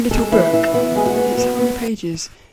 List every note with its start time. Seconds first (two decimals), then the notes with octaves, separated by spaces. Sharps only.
0.11 G#3 A4
0.32 E3 E4
0.53 E3 E4
0.74 B3 E4
0.95 G#3 G#4
1.06 F#4
1.16 B3
1.37 B3
1.59 B3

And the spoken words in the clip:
little book. It's how many pages?